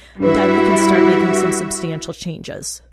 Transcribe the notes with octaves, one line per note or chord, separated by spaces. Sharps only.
G2 G3 E4 F#4 B4 E5